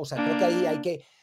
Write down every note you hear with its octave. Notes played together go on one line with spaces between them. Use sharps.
A#3 D4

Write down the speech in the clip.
O sea, creo que ahí hay que,